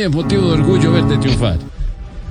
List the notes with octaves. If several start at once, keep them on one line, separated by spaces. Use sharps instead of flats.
A2 C#3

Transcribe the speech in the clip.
es motivo de orgullo verte triunfar.